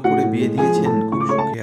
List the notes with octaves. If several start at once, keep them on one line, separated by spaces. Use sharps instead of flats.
A2 F#4 F#5
A2
G#3
F3 G#4 G#5
A2
A4 A5
A2
C#2 C#6
D6
A3 C#5 C#6
A5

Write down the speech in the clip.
করে বিয়ে দিয়েছেন, খুব সুখে